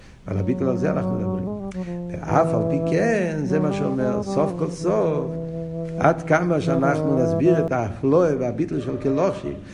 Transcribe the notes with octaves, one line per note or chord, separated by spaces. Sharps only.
F#3
G#3
G3
F#3
F3
E3
F#3
G3
G#3
G3
F3
E3
E3
E3
E3
D#3
E3
E3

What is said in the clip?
ועל הביטל על זה אנחנו מדברים. ואף על פי כן, זה מה שאומר, סוף כל סוף, עד כמה שאנחנו נסביר את האפלואה והביטל של כלוכשיב,